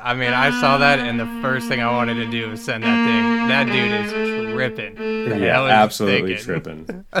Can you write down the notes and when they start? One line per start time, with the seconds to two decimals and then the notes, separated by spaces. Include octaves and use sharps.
0.23 B3
1.10 A#3
2.82 A#3
3.68 G#3
4.11 A3
4.97 A3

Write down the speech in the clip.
I mean, I saw that, and the first thing I wanted to do was send that thing. That dude is tripping. Yeah, hell is he absolutely tripping.